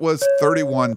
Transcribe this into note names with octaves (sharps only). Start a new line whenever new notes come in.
C#5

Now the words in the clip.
was 31